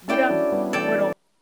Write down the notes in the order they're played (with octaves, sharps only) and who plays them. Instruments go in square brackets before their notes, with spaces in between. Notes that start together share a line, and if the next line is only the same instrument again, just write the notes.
[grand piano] C#4 E4 [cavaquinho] A4 D5 G5
[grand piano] D4 F#4
G3 B3
[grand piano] E3 G3 [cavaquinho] A4 D5 G5